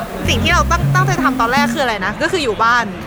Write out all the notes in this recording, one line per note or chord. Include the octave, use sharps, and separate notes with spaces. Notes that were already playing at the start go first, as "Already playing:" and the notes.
F1
C2
C#3
C4
A#3